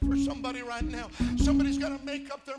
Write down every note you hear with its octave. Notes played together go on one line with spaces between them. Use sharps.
C#4
D#4
B3
C#4